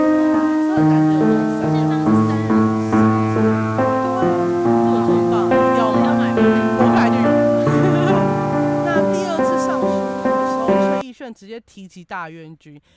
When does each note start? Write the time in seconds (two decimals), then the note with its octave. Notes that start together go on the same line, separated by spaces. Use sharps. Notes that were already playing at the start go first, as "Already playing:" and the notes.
Already playing: C4 D#4
0.34 D#4
0.77 D#3
1.21 A3
1.63 D#3
2.06 A2
2.50 A2
2.93 A2
3.36 A3
3.78 C4
4.22 F3
4.65 A#2
5.08 F3
5.51 C4
5.94 A#2
6.37 A3
6.80 A#2
7.24 D4
7.67 D3
8.10 G3
8.53 D4
8.96 G3
9.39 C4
9.82 G3
10.25 C4
10.68 G3